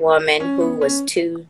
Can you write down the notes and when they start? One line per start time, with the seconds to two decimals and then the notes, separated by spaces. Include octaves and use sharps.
0.40 C#4
0.61 B3
0.81 C#4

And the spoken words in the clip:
woman who was too